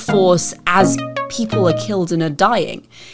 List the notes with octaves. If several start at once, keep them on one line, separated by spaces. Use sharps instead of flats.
D#3 G#3 B3 D#4 F5
B2 A#3 C#4 D#5
D#5
C#5
A#2 G#3 D#4 D#5
D#5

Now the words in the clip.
force as people are killed and are dying.